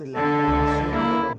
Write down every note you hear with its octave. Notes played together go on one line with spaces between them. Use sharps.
D3 A4
C#2
A#3 E4